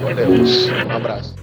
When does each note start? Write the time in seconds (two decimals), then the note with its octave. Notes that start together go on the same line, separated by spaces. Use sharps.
0.23 C#4
0.29 F#4
0.34 A#3
0.40 F#4